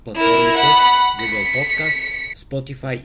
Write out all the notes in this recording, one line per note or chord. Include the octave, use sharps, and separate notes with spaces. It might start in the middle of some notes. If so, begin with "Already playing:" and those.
E4 A#4
F#5 B5
B6 C#7